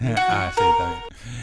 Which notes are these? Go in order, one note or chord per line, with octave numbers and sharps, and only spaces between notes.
F#4
A#4